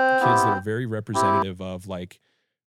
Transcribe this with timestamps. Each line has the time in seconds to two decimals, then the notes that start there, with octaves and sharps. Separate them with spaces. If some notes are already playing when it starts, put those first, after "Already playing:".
Already playing: C4 C5
0.20 B3 E4 G4
1.14 C4 E4 G4